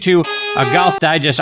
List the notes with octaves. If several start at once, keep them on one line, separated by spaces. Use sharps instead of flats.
G#4
G4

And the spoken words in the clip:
to a Golf Digest